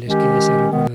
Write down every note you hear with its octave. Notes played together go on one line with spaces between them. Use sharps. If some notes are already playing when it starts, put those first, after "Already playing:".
D#3 G#3 C#4 G4
D#3 G#3 B3